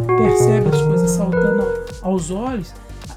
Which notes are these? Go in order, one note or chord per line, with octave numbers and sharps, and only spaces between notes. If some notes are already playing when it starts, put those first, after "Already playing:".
Already playing: A#2
F#4
G#4
B2
D#3
D3 A#4
D#3
F3
B4
A#4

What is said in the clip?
percebe as coisas saltando aos olhos.